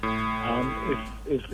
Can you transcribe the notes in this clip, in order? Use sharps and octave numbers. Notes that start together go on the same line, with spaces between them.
A2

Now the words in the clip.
Um, if, if,